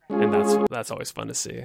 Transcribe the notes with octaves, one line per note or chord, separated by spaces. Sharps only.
G#3 C#4 F4 G#4